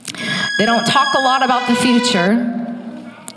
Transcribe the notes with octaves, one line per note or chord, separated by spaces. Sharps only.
G#6
B4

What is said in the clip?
They don't talk a lot about the future.